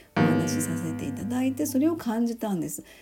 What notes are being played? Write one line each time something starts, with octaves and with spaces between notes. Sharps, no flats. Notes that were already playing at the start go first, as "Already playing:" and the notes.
D#2 G#2 B3